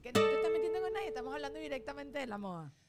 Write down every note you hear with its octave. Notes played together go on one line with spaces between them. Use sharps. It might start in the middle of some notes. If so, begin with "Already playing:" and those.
A4 D5 D#5